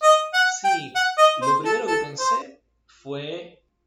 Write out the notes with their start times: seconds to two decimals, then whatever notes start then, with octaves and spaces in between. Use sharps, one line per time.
0.03 D#5
0.34 F#5
0.64 G5
0.95 F#5
1.18 D#5
1.42 C5
1.65 A4
1.87 A4
2.19 C5